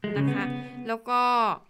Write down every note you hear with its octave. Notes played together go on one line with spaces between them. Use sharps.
G#3
C#3
B3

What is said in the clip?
นะคะแล้วก็